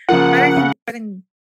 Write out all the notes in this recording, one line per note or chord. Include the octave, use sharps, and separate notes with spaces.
C#3 F3 A#3 F4 F#5
C#3